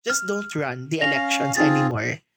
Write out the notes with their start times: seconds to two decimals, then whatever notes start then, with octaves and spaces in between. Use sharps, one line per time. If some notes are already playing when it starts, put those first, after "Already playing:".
0.10 F6
1.01 C#4 F5 A#6 F7
1.57 C4 D#4 F4 G#4 A6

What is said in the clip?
just don't run the elections anymore